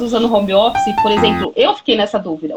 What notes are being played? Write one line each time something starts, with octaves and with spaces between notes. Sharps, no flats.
G5
A5
F2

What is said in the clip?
usando home office? Por exemplo, eu fiquei nessa dúvida.